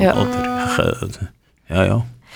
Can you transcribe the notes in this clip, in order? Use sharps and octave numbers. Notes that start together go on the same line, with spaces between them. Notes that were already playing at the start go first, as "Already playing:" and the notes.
B3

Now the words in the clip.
Ja. Oder? Ich, äh, ja, ja.